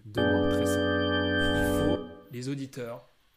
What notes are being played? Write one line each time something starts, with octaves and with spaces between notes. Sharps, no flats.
F#2 B3 D4 G#4 D5 G6